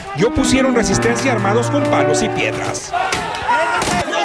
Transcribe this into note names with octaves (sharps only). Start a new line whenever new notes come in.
D#4
B3
B3
G3
A#2
A#2
A#2
A#2
D4
D4
F#4
D4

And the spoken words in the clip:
y opusieron resistencia armados con palos y piedras.